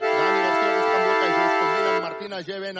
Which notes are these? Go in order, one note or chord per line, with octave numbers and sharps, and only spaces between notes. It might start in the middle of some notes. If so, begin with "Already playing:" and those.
E4 G4 A4 F5 A5